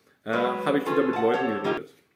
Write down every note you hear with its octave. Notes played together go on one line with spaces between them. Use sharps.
F#3 G#3 B4
C#4 F4 G#4 A4 B4 C5
F#5 A5
G4 A4 C5 C#5
G3 A#3 D#4 F4 G4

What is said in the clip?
äh, habe ich wieder mit Leuten geredet.